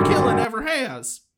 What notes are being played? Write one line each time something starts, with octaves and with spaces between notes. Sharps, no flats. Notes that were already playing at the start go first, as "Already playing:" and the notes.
Already playing: G#1 F#2 D3 G3